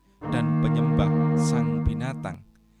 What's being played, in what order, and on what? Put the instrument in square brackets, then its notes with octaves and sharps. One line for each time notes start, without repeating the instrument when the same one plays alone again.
[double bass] D#3 A#3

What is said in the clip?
dan penyembah sang binatang,